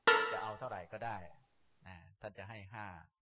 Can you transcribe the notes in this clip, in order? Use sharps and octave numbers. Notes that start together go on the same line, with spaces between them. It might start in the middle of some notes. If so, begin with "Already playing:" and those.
A4 A#4 B5 F6